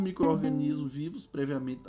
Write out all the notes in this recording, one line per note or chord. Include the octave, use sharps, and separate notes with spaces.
C#4
G3
C4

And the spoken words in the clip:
micro-organismos vivos previamente